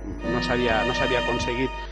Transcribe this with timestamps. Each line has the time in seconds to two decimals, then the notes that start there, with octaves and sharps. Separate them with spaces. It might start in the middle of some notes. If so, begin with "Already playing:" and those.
0.23 D#3 F3 B3 D5 D#5 A#5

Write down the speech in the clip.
no s'havia no aconseguit